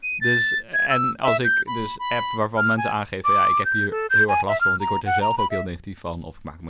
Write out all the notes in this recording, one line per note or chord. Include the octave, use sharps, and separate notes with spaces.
D#7
A6
G#6
E6
E5
G6
B5
B5
F6
G#5
D6
G6
A4
G6
G#5
E5
F6
A#5
F#5
A#5
B5
E5